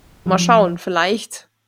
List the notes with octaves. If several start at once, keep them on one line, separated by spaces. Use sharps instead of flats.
F3